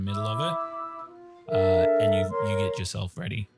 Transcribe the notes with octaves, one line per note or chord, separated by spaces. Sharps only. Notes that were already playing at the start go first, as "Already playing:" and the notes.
E4 B5 D6 E6
F4
D4 A4 A#4 E5
A#4 C#5 C6